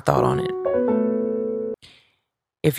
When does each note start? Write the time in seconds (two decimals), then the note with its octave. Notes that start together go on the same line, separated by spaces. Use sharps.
0.17 F#4
0.65 C#5
0.73 B3 B4
0.88 A3 A4